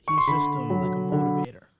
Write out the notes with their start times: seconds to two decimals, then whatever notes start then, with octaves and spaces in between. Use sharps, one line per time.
0.08 C#6
0.18 C6
0.27 D3 B5
0.70 F#3
1.12 D3